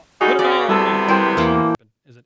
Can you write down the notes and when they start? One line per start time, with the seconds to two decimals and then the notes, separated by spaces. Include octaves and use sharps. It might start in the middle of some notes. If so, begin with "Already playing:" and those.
0.21 G3 G#3 D#4 F#4 G#4
0.39 C#3 D5
0.69 C3 G3 B3 E4 A4 E6
1.08 E4 A#4 C5 G5 C6
1.37 E2 E3 A#3